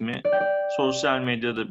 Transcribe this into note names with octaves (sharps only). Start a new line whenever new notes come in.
D5
G5
D5